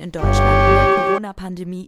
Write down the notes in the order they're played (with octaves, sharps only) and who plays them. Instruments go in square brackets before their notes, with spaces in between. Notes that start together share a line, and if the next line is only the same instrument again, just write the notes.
[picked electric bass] G1 [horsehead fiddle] G4 C#5